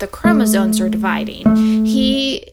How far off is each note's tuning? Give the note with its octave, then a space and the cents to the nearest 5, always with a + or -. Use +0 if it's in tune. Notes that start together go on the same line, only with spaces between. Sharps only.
A3 -35
A3 -15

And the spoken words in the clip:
the chromosomes are dividing. He